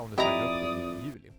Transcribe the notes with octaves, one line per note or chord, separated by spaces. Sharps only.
F2 E4 G4 D5 D#5 A#5 D#6